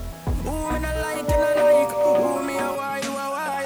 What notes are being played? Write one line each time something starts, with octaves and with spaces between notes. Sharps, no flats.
B5
A4
D4
A#5
D5
G3
A#3
D5
F#3
F4
E5
F#3